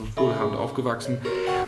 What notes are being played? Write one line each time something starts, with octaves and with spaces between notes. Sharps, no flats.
C#3 A4 E5 B5
G#4
C#5
F#4 G4 A#4
C#5 F#5 G5